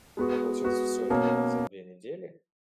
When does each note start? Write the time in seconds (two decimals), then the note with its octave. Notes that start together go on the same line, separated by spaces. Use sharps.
0.17 G#3 B3 F#4
0.64 G#3 B3 F#4
1.10 B2 A#3 C#4